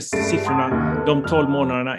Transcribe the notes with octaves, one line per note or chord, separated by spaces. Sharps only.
G2 G#3 A3 A6 C7 D7
F#5 A5 C6 D#6 G#6
D#2 C3
B3 A4
F2 F6